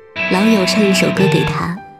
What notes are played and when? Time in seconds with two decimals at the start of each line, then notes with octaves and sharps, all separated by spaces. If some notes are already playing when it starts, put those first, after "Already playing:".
0.16 B1 E4
1.17 G#2 D3 E3 A#4 A5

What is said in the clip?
老友唱一首歌给他，